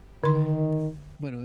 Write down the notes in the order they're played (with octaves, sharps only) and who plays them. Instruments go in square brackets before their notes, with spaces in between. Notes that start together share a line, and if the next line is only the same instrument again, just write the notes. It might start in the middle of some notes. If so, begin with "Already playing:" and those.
[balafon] D3 C6 [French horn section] D#3